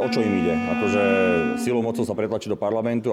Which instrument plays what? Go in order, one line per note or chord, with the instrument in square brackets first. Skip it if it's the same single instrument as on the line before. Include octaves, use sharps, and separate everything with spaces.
[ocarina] A#3 [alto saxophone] B3